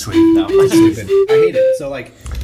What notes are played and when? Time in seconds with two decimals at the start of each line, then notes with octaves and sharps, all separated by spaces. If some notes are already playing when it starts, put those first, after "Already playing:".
0.13 E4
0.48 E4
0.52 G4
0.72 E4
1.09 G4
1.28 A4
1.54 C5